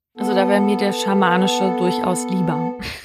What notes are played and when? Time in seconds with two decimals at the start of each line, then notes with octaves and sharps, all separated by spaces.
0.18 B3 A4